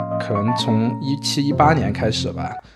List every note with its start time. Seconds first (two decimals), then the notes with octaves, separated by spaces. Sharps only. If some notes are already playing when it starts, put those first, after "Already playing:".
Already playing: A2 F3 A#3 C#4 D#5 F5 C6
0.11 D#5
0.35 C#6
0.48 A5
0.58 A#2 A3 C#4 A#5
1.51 F2 C3 F3 C4
2.44 F#5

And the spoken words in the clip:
可能从一七一八年开始吧，